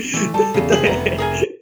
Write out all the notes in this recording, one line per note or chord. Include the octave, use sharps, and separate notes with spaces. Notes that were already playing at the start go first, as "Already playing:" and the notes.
E3 A3
G3 A4 A5
E2 A#2 C#3
C3 G#4 F#7
F1 B3 A#5
G#4 A#4 G#5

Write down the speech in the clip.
对对，